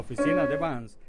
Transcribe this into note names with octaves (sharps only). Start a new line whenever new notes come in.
C#4